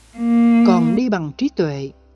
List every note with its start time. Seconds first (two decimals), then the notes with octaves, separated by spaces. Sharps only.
0.17 A#3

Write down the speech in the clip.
Còn đi bằng trí tuệ,